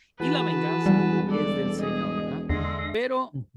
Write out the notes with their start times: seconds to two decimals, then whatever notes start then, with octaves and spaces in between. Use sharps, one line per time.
0.20 E3 F#4 G#4 B4 A5
0.86 E1 G3
1.29 G#3 A4 D5
1.79 G#4 D#5
2.49 E2 D3 G#3 E5 C6 A#6